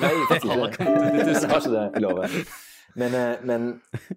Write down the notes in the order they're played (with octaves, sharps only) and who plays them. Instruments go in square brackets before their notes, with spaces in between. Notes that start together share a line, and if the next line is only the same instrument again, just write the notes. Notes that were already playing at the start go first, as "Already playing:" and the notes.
[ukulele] D4 G4 E5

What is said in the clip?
Nei, faktisk Han har ikke. kommet ut i Han har Tyskland. ikke det, jeg lover. Men, eh, men